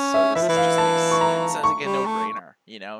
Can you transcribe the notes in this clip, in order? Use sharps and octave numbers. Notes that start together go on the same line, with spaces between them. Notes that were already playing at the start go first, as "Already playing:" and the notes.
Already playing: C#4
E5
E3 E5
F3
E3
F5
A5
C#6
A#5
C#6
G3
A3